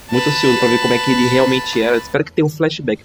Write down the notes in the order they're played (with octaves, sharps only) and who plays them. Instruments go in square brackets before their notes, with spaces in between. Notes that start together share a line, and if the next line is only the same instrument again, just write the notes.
[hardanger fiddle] B4 A5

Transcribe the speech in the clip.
Muito ansioso pra ver como é que ele realmente era. Espero que tenha um flashback.